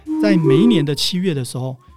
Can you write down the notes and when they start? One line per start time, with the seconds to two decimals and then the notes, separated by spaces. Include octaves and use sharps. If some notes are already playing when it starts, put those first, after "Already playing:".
0.08 D#4
0.27 E4
0.45 G4
0.56 E4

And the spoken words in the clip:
在每一年的七月的时候，